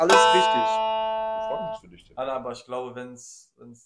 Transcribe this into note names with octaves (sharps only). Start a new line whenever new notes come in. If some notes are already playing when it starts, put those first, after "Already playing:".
A3 B4